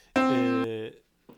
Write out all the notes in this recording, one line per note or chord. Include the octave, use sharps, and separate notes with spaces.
C4